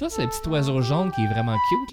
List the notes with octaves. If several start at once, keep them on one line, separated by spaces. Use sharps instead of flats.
A4
A3
G4
G5
B5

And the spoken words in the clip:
Ça, c'est le petit oiseau jaune qui est vraiment cute.